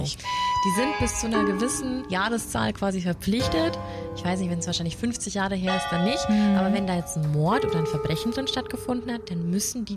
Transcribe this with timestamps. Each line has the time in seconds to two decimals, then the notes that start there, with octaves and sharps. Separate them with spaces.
0.24 B5
0.75 G#3
1.34 D4 D#4 G#4 C#6
3.40 G2 E3 C5
5.67 C#5 F5 F#5 G#5 D6
7.52 G#4 A4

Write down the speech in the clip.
nicht. Die sind bis zu einer gewissen Jahreszahl quasi verpflichtet. Ich weiß nicht, wenn es wahrscheinlich 50 Jahre her ist, dann nicht. Mhm. Aber wenn da jetzt ein Mord oder ein Verbrechen drin stattgefunden hat, dann müssen die